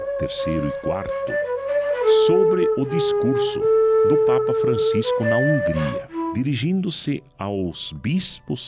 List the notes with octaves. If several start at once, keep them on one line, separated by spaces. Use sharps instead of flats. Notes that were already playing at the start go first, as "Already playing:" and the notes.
Already playing: C#5
C#5
C#5
D5
B4
C#5
D5
D5
B4
A4
A4
G#4
A4
B4
D5
C#5
E4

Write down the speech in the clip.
terceiro e quarto, sobre o discurso do Papa Francisco na Hungria, dirigindo-se aos bispos,